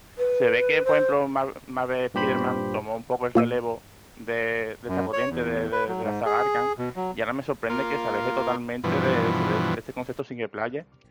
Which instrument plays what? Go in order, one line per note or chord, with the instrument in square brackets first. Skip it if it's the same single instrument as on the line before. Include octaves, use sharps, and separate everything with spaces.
[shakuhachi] B4
C5
[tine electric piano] G2 A#2 G4 C5 B5
[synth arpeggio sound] A#2 A#3 E6 D#7
[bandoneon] F#2
C#5
E2
B4
F#3
G#2
G#4
B2
F#3
[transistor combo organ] A#3 F4
G2 B2 E3 F3